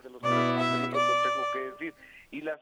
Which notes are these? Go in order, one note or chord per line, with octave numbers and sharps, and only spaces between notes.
B2 B3 E4 D5
E5
D5